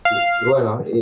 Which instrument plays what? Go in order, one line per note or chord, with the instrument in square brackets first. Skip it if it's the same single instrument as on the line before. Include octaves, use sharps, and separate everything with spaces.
[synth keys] F5